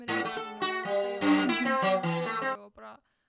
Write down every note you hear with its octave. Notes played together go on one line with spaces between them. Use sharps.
G#2
A3
A4
F#4
G3
F#2
E4
C4
F#3
E3
A3
C4